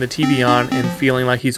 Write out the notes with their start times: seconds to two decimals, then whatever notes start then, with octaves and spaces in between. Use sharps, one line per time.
0.23 C4
0.47 D4
0.72 C4
0.84 F3